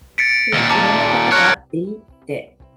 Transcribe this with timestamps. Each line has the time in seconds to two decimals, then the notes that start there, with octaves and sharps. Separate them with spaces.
0.18 A6 B6 C#7 D7
0.53 D#2 A#2
0.70 A5 A#5 D6
1.32 A#4 C#5 F6 F#6 G#6 C#7 D7